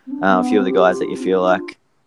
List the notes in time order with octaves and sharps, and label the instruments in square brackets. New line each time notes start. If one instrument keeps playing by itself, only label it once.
[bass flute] C4
D4
B3
C4
G4
F4
D#4
D4
C4
D4
F4